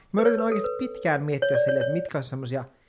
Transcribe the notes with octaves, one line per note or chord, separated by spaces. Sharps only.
B4
C#5
B4
A4
B4
C#5
D5
C#5
C#5